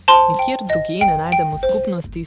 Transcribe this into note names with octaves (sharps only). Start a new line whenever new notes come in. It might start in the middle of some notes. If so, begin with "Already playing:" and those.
C5 A5 C6
G5
D#5
G5
G5
C5